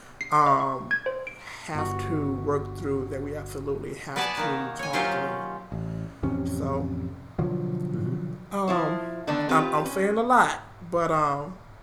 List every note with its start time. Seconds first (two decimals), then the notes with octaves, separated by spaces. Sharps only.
0.21 C7
0.46 D#5
0.60 C#6
0.91 G#6
1.06 C5
1.27 D7
1.74 G1 F#4
4.16 B3 F#4 B4 D5 G#5 A5
4.37 D#3 A#3
4.79 C#5 G#5
4.93 D#3 F#3 C#4 F4 G4 C5
5.72 A1
6.23 A1 F2 C3 C#4
7.38 B2 D3 F3 F#3
8.68 F3 E4 C5
9.27 D3 D#3 A3 B3 D4
9.49 C4 F4 G4 B4
9.86 C#4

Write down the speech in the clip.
um, have to work through. That we absolutely have to talk through. So, mm-hmm. um, I'm I'm saying a lot, but um,